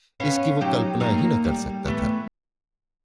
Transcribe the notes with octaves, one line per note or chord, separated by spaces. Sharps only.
B3 C#4 F5
F#3 D#4 G4
A3 A#3 D#4
G3
E3 A3 B3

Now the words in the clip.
इसकी वो कल्पना ही न कर सकता था।